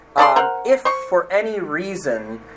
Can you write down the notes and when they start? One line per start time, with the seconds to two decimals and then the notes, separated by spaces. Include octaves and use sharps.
0.18 A3 A4 D5 C6
0.36 A#4 C5 F#5
0.85 C5 C#6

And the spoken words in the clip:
um, if for any reason,